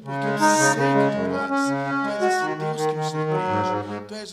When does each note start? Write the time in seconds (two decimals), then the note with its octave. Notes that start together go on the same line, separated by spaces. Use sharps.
0.05 C#3
0.23 G#3
0.41 D#4
0.58 C#3
0.77 C#3
0.95 G#3
1.13 F#2
1.32 C#4
1.50 C#4
1.67 C#3
1.86 C#4
2.04 G#3
2.21 F#4
2.40 D#3
2.57 D#3
2.76 D#3
2.94 D#3
3.12 D#3
3.30 F#3
3.49 G#2
3.66 G#2
3.85 G#2